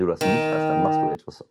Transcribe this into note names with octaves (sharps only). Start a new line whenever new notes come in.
D#3